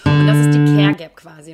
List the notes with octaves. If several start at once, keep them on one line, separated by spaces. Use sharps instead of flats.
D3